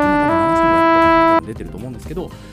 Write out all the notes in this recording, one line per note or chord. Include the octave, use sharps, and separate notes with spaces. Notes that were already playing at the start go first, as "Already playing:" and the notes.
Already playing: D4
E4